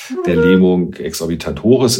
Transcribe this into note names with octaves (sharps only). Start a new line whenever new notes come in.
C4
F#4
F4
C5
A#4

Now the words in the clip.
der Lähmung exorbitant hoch ist.